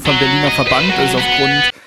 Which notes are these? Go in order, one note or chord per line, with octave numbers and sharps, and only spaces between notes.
F#3
D#5
B4 C5
F#3 F#4
B3 F#5